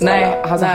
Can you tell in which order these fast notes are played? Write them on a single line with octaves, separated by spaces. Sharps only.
B4 E5 F#5